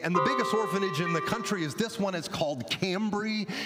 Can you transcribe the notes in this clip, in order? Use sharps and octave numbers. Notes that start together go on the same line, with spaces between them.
G4 C5 B5 C6 D#6
D6 A#6 D7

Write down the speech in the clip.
And the biggest orphanage in the country is this one. It's called Cambry,